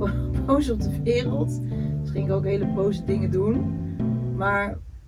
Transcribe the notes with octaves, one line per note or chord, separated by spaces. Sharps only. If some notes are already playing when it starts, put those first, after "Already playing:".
Already playing: E2 B2 A3 D4
C2 C3 G3 C4
F#2 D3 G3 B3
B2 A3 D4
D2 D3 A3 D4
G2 D3 G3 C4
C3 E3 A3 C4
G2 D3 A3
F#2 E3 A3 C4
B2 A3 C4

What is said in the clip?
boos op de wereld. Dus ging ik ook hele boze dingen doen. Maar